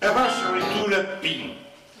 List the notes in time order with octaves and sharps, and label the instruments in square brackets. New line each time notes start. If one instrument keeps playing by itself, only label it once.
[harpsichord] E3 [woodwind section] G4 G#5
[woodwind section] A#3 C4 E6 [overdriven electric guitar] F5
[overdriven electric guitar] G2 B3 [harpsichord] C#3 E3 G4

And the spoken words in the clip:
Abaixa a leitura, PIM.